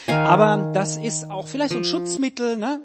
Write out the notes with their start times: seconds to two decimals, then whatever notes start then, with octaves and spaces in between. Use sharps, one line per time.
0.08 D#3 F5 G#5
1.71 F3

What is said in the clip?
aber das ist auch vielleicht so ein Schutzmittel, ne?